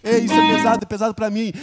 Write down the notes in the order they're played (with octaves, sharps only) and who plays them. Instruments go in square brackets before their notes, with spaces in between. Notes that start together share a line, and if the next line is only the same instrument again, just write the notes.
[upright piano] G3 C4 E4
[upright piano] A2 [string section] D#4
[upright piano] G3 C4 E4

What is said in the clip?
É, isso é pesado, é pesado para mim.